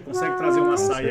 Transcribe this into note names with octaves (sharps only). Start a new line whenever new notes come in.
F#4
F4
G4